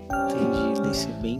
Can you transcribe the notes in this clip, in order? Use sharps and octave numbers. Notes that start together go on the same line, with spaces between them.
C3 G3 C#4 G4 G5 F6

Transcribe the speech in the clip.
Entendi. Isso é bem